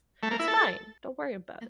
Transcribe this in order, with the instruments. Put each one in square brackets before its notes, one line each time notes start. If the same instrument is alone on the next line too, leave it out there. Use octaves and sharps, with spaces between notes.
[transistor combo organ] A3
A#3
E4
A4